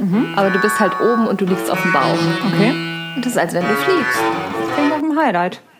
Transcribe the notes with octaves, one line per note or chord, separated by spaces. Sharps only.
E3
B2
A2
F#3
E3
E3
F#3
E3
E3
C#3
C#3
B2
A2
F#2
A2
B2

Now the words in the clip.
Mhm. Aber du bist halt oben und du liegst auf dem Bauch. Okay. Und das ist, als wenn du fliegst. Das klingt nach einem Highlight.